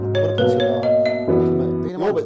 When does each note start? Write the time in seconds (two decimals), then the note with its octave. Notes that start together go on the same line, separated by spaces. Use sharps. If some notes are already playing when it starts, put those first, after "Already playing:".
Already playing: G#2 F#3 C#4
0.15 C#5
0.38 B1 B2 A#3 B4
0.60 C#5
0.83 D#5
1.06 E5
1.27 F#2 E3 B3